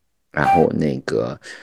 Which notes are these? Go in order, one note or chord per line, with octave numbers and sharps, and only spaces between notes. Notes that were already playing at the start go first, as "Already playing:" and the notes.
G5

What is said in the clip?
然后那个，